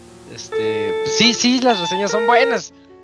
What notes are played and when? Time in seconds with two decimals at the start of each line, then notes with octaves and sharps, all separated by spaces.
0.52 A4
1.69 A5
2.09 A#4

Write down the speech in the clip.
este, pues sí, sí, las reseñas son buenas.